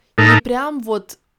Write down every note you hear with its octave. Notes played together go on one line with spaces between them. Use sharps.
A2 A3 D#4 A#4